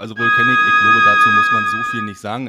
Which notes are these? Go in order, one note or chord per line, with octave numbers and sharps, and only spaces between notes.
D#6 G#6